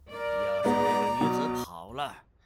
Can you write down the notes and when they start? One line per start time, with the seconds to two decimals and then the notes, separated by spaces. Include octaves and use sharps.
0.11 A#4 D5
0.64 G#2 B3 A#5
1.21 B2 F#3